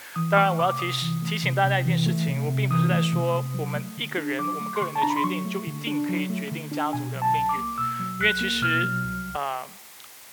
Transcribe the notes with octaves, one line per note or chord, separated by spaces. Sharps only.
E3 D#6
A3 C#6
C3 D6
C3 D#6
E3
A3
C3
C3
E3
A3
C3
C3
E3 D#6
A3
C3
C3
F#3
A3
D3
D4
F#3 D6
A3
C6
D3 C#6
A5
D4 A#5
B5
C6
F#3 C#6
A3
D3
D4
F#3
A3
D3
D4
B2 G#5
F#3
A5
C2
D6
A#3
B2 E6
F#3
C2 F#6
A#3
B2 F6
F#3
C2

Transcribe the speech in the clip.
当然，我要提提醒大家一件事情，我并不是在说我们一个人、我们个人的决定就一定可以决定家族的命运，因为其实，啊，